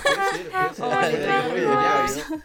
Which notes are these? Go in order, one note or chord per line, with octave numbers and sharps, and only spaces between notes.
G4
F#4
G4
G4
G#4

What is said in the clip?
Puede ser, puede ser. Oh, ya.